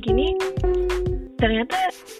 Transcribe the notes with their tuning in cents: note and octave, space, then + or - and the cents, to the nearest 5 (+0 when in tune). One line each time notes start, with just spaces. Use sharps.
F#4 +40
F#4 -35